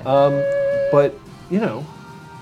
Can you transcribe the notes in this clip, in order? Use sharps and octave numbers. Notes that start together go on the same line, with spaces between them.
C#5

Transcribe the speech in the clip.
Um, but you know,